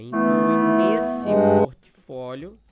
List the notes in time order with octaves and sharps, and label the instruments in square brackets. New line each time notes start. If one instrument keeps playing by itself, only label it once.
[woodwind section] E3 A3 B3
[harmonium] G2 G#3